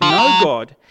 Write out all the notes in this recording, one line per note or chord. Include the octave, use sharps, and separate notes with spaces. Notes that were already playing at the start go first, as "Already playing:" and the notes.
F3
G4
F#3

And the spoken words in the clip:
know God